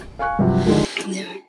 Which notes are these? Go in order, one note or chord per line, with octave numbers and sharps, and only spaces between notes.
F5 G#5 C#6 F#6
G2 C3 F3 F#3
C2 D3 D#3 F3 G3 G#3